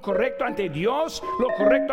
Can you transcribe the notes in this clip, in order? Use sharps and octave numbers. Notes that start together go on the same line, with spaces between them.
A#4 C#5
D#4
A#4
F#4
E5
C#4 D#5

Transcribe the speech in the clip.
correcto ante Dios, lo correcto